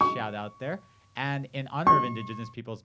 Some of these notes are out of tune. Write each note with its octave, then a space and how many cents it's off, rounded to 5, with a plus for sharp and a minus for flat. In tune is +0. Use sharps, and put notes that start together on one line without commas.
C#6 +20
C#6 -40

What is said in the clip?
shout out there. And in honor of Indigenous Peoples